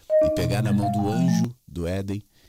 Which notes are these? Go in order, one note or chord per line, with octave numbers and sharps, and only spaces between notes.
D#5
D#4
B2
B2
G#3
F5
G5
F3
A3